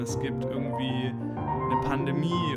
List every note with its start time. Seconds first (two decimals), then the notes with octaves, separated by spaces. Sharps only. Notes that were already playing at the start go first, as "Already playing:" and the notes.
Already playing: A#2 A#4
0.09 C2
0.25 A#3
0.40 A#3 C5
0.56 A#3 D5
0.73 A#3 A#5
0.88 A#2 G5
1.04 A#2
1.21 D4
1.37 D2 G5
1.48 A#5
1.52 C3
1.60 C6
1.68 C3 A#5
1.85 D4
2.00 F3
2.16 F3
2.31 A#2 C6